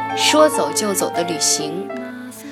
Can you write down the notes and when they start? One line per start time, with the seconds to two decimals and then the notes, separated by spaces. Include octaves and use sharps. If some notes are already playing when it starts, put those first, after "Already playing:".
Already playing: A4 A5
0.10 G5
0.20 A5
0.29 A#5
0.39 A#4 C#6
0.54 A5
0.69 A4
1.00 A#4 G5
1.14 F5
1.29 A4
1.60 G4
1.89 E5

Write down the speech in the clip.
说走就走的旅行”。